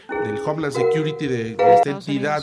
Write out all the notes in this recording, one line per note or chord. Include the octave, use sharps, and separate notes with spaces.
C#4 E4 G#4
F#4 A#4 F#5
E4 G#4 B4 F5 F#5 A#5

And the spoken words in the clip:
del Homeland Security de, de, de esta Estados entidad Unidos.